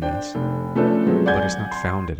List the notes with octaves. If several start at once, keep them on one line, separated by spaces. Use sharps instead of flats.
D4 C5 G5
F1
F3 A3 C#4 D4 A4 B4
F3 F#3 G#3 C4
D5 F#5 G#5 G6 G#6
C6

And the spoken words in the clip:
this, but it's not founded